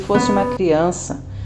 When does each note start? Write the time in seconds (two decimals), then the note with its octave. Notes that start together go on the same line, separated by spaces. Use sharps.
0.14 B3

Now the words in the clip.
fosse uma criança,